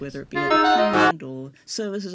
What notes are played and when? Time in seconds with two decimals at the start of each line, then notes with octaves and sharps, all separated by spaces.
0.35 F4 G#4
0.50 D#4 E6
0.64 F#5
0.78 F4 D#5
0.93 G#2 F#4